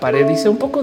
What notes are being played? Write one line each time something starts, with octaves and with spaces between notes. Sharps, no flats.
A4
C#4
E5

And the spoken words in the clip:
pared. Dice un poco